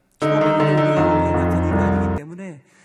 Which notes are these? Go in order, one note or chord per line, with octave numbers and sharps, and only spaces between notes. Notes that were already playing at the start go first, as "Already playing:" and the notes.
D3 D#4
D#3
D3 D#4
D3
F2 D#3
F2
C2